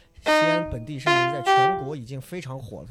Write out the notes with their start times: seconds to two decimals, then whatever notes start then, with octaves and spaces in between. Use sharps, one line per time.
0.27 D#4
1.07 F4
1.47 G4